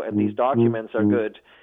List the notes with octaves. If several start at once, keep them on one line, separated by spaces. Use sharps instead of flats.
G#2
A#2
G#2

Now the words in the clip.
and these documents are good